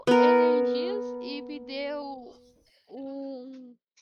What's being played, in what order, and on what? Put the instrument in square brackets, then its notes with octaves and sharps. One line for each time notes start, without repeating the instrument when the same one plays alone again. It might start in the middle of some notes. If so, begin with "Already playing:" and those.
[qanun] B3 A#4